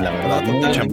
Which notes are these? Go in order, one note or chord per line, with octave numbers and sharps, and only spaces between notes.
F#2 E3
G4
F4
A#4
F3 B3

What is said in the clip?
y- la verdad, No, mucha totalmente.